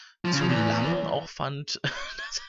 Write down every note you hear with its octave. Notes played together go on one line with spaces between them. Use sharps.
F3
C#3
F3
E2